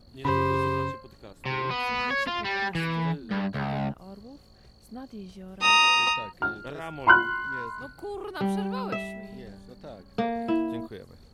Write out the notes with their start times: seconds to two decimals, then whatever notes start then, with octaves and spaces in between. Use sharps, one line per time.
0.25 F#2 C#3 G4 C5 B5
1.45 C3
1.70 B3
2.10 C#5
2.27 F4
2.45 G3
2.75 E3
3.31 G2
3.54 C#2
5.61 A#5 D#6
6.42 F6
7.07 B5 C6 F6 F#6
8.41 G3
8.92 E5
10.18 A#3
10.48 E4